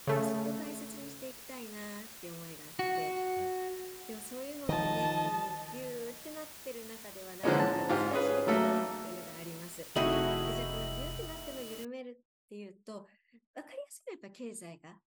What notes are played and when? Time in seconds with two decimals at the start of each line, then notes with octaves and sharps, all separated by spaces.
0.07 C#3 A3
2.79 F#4
4.69 D#3 F3 D#5 A5
7.43 D3 E3 F3 G#3 A#3 C#4
7.59 A5
7.89 G#2 F4 G4
8.11 C#4 G#4 B4
8.47 F#3 A3 A#3 A4
9.96 F1 A3 C4 D#4 E4 F#4 G#4 F#7